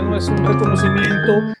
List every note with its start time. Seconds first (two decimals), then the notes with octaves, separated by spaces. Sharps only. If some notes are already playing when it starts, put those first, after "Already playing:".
Already playing: F2 C6
0.08 F3
0.27 C#3
0.46 C4 D6
0.66 F#2 D#6
0.78 G#6
0.85 G3 A6
0.98 G#6
1.04 D#3
1.11 G6
1.23 A3 G6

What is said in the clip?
¿no? Es un reconocimiento,